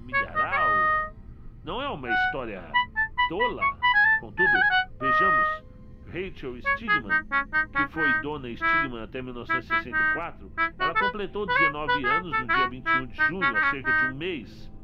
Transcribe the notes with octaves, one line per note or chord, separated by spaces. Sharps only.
C#5
D#5
C#5
D#5
F#5
B5
A5
B5
B5
C#6
B5
G#5
A5
A5
G#5
F#5
G#5
F#5
D#5
C#5
G#4
D#4
C#4
D#4
C#4
D#4
E4
E4
E4
D#4
E4
F#4
A4
B4
B4
C#5
B4
G#4
A4
A4
E4
F#4
E4
D#4
C#4
D#4
C#4
D#4